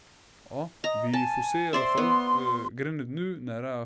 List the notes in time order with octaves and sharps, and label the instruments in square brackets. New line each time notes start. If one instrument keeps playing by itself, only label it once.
[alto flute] D#5 [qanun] A#5
[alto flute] G#5 [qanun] A5
[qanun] C5 D5 E5 [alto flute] C6
[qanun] B3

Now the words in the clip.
Ja, vi får se i alla fall eh, Grejen är nu när det här har